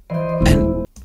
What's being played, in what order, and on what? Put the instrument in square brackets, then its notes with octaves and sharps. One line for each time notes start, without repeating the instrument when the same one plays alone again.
[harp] E3 C5 [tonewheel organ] D5 D#5 C6
[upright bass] D#1 C4 [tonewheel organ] G#3 E4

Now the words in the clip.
en